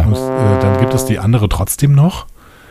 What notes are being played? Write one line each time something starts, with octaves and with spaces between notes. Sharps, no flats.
C3